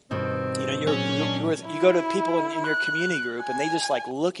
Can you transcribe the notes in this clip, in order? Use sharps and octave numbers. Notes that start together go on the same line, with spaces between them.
G2 B2 D#3 C4
A#2 F#3 C#4 G#4
G#3 D4
E4
F#6
G#5